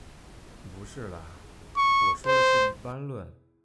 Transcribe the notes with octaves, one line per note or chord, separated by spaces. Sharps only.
C#6
C5